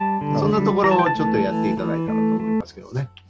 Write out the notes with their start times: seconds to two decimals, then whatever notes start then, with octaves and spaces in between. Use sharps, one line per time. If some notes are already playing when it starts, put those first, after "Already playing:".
Already playing: G3 A5
0.21 D3
0.53 G3
0.83 E3 A#5
0.91 A5
0.99 G5
1.06 A5
1.15 A3
1.46 E3
1.77 E3
2.08 A3
2.40 A3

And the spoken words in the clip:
そんなところをちょっとやっていただいたらと思いますけどね。